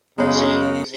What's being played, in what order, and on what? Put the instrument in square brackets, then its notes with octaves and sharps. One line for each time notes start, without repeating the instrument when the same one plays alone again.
[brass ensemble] F#2 C#3 [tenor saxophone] G#3 [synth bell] B3 C#5